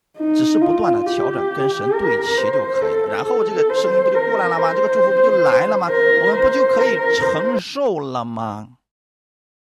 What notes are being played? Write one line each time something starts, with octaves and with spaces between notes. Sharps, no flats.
D#4
F4
G4
A#4
C5
A4
A4
C5
A#4
C5
A#4
C5
A#4
C5